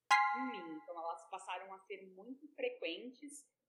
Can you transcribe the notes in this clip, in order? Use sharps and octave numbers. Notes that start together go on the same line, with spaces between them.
G#5 C6 F6 B6 C7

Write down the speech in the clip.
em mim. Então, elas passaram a ser muito frequentes